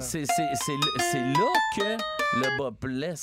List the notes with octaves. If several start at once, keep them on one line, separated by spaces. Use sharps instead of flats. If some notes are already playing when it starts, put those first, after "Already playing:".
F5
C6
D#6
F4
B5
A5
D#5
D#5
D5
G#4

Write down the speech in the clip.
C'est, c'est, c'est, c'est là que le bas blesse.